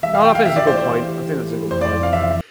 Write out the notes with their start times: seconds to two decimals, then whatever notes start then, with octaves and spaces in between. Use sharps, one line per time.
0.03 E3 E5
0.15 F5
0.25 G4 G5
0.35 F5
0.45 A3 E5
0.56 D5
0.66 E4 C5
0.77 C5
0.87 E3
1.08 G4
1.29 A3
1.50 E4
1.71 F2 C5
1.81 D5
1.92 F2
2.03 F5
2.13 E3 E5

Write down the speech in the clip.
No, I think it's a good point. I think that's a good point.